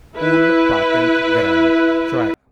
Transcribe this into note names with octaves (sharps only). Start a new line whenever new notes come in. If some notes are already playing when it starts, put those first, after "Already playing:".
E4 B4